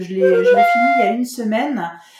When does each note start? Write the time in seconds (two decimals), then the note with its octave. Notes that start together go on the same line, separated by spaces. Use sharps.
0.21 C5
0.32 A#4
0.44 B4
0.56 F5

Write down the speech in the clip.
je l'ai je l'ai fini il y a une semaine